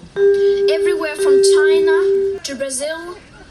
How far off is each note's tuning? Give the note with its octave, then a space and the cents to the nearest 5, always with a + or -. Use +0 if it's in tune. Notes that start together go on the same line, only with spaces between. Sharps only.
G4 +30
G4 +0